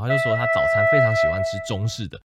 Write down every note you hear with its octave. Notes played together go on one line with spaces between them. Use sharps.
E5
E5